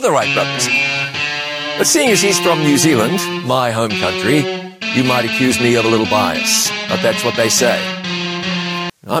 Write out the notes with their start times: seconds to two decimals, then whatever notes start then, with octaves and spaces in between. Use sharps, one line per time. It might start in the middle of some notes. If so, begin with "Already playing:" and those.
0.22 C#3
0.56 B2
0.68 C#3
1.15 D3
2.07 F3
3.90 F#3
4.82 A3
5.05 A3
5.28 A3
5.51 A3
5.75 A3
6.05 B3
6.35 A3
6.66 G#3
6.89 F#3
7.13 G#3
7.35 G#3
7.58 F#3
8.04 F3
8.43 F#3
8.50 F3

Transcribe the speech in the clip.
the Wright brothers. But seeing as he's from New Zealand, my home country, you might accuse me of a little bias, but that's what they say. I